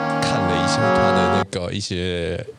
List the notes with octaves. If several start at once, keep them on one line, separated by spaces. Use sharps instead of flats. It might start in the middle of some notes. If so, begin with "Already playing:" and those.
Already playing: D#3 A#3 C#4 C#5
C#3 F#3 A#3 C#4